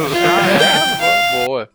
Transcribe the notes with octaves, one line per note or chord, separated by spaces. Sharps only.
F4
G5
F5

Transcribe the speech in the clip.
achar, é, boa, boa.